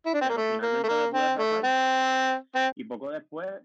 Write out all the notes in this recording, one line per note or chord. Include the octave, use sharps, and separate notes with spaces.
E4
D4
C4
A#3
A3
A#3
A3
A#3
C4
A3
C4
C4